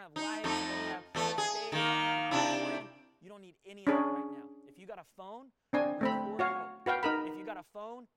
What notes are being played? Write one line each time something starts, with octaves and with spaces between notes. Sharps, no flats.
D#4
F2 A3 D#4
E2 A3
G#4
D#3 A#3
C3 D4 E4
C#4 D4 G#4
C4 D4 G#5
A3 C4 B5
F#4 C#5 F5
F#4 B4 F5 G5
D#4 A#4 B5